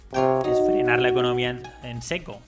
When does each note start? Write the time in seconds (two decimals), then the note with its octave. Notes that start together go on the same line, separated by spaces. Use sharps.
0.14 C3 F4 C#5 G5
0.44 D#4 F#4
1.64 G#5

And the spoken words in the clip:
es frenar la economía en seco,